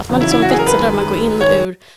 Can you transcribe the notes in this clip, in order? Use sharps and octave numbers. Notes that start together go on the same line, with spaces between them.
E2 C#3 F#3
E4
E4
F#4
G#4
A#4
B4
F#2 D#3 G#3
D#3 G#3 C#5